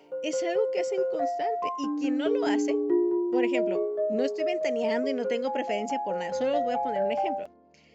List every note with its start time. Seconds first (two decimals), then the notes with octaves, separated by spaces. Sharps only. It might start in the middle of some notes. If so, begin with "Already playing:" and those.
0.12 C5
0.33 C5
0.55 C5
0.77 C5
0.98 C5
1.19 F5
1.40 F5
1.62 C6
1.84 D4
2.04 D4
2.26 G#4
2.47 D4
2.69 G#4
2.90 F4
3.11 F4
3.33 F4
3.55 D#5
3.75 G#4
3.97 D#5
4.18 G#4
4.40 D#5
4.61 D#5
4.82 D#5
5.04 G#4
5.24 C5
5.47 G#5
5.67 F5
5.90 G#5
6.10 C5
6.32 C5
6.53 F5
6.75 G#5
6.96 D5
7.17 G5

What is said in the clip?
Es algo que hacen constante y quien no lo hace, por ejemplo, no estoy ventaneando y no tengo preferencia por nada, solo os voy a poner un ejemplo